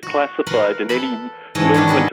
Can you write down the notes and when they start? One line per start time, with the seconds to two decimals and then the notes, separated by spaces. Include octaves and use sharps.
0.03 F#4
0.46 A#4 B4 F5 F#5 B5 C6
0.89 A4 A5 B5
1.55 G#2 E3 A4 C#5 D#5 G5
1.74 D#3 B3 C#4 D4
1.88 D3 G3 D#4 A4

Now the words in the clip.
classified, and any movement